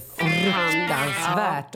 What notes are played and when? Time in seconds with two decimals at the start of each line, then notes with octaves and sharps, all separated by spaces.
0.21 G4
0.27 F4
0.47 C4
0.57 D4
0.87 A#3
0.97 A3
1.07 G3
1.16 E3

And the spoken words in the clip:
fruktansvärt